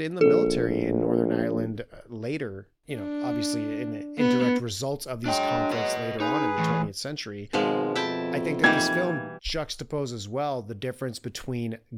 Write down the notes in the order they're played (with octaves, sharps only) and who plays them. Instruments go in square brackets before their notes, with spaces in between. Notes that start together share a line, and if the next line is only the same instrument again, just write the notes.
[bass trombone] A#1 [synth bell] A4
[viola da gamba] D4
B3
[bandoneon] F#3 G#3 [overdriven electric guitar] D4 G5
[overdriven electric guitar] B4 D#5
[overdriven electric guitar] D#4 [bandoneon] G#4 B4
[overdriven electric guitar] A2 E3
[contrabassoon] G#1 [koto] B2 F3 G#3
[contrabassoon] F2 [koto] E4 G5 A5
[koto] E3 G3 [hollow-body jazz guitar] A#3 D#4 G5 [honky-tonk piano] G#6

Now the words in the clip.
in the military in Northern Ireland uh, later, you know, obviously in indirect results of these conflicts later on in the 20th century. I think that this film juxtaposes well the difference between